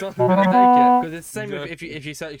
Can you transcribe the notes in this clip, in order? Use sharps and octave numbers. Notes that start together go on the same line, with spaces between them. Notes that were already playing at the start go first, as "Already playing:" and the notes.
B2
F#3
G3
F#3
B3